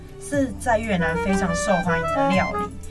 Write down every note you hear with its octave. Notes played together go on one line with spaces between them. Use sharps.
B4
A#4
G4
D5
G5
B4
E5
C#4
C6
G#4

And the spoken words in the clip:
是在越南非常受欢迎的料理。